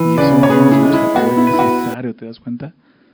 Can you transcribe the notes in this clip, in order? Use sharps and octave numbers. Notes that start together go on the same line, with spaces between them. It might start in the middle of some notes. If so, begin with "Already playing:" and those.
Already playing: E3
C#3 B4 D5
C#5
C#3 G#4 B4
E4 G#4
G#3
E4
B3 F#4
E4
B4
E4
F#4